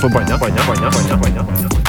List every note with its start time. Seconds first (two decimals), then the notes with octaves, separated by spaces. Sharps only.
0.13 E2
0.50 E2
0.62 F#2
0.75 E2
0.87 F#2
0.99 G2
1.05 F#2
1.49 F#2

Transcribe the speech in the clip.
forbanna. Banna, banna, banna, banna, banna.